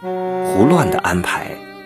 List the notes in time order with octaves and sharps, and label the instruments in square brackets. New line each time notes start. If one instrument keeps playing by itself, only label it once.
[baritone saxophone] F#3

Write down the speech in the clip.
胡乱的安排，